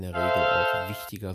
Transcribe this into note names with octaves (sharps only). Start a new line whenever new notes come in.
A4 C5 E5 F5